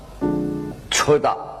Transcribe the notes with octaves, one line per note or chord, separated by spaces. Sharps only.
F2 D3 F3 G#3 D4